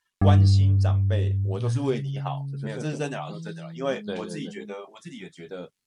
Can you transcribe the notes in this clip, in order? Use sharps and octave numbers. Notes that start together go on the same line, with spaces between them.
G2
G#2
A#2
C3
C#3
D3
E3
G#3